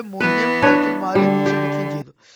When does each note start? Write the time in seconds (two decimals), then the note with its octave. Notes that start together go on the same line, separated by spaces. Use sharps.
0.20 E3 B3 B4
0.62 D4 B4 C#5
1.15 D3 G3
1.46 G4